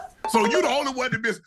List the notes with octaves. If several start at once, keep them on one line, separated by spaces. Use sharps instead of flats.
A5
A#5
A#4
D#5
F5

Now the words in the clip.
So you the only one that missed.